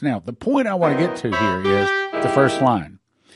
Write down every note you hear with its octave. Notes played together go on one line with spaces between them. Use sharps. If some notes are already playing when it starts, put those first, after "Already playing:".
D#3 E3 F#3 B3 C4 D#4
C5 C#5 E5 B5
G4
A#2 D#3 G#3 E4 G4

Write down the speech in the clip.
Now, the point I want to get to here is the first line